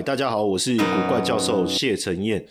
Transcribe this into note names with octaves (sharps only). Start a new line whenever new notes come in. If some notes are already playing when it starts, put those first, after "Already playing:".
F#2 B2 D#4 B4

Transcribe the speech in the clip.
大家好，我是古怪教授谢承彦。